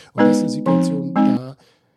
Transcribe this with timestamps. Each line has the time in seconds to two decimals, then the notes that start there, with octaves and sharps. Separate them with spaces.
0.18 G#3 B3 D#4 B4
0.66 F3 C4 D#4
1.16 G#3 C4 D#4